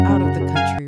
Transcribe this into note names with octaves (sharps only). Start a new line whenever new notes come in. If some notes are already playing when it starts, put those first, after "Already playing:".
Already playing: F#2 F#5 A#5
C#3
F#2
F#2
F5 G#5